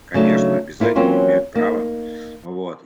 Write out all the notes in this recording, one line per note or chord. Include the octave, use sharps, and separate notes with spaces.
C#3 F#3 A3 D4 D#4
A#3 E4 F4 A4 A#4
E3 F#3 A#3 C4 C#4 F4
A#3 D#4